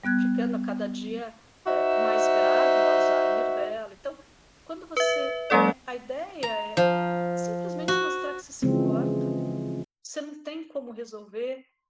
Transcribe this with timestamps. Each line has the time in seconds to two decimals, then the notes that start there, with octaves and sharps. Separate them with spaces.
0.04 G3 B3 F#6 G#6
1.67 D#4 F#4 C5 E5
4.97 B4 E5
5.50 F#3 G#3 A#3 C#4 A4 D5
6.43 A#5
6.77 F3
7.88 F#4
8.62 C#3 E3 F3 G#3 C4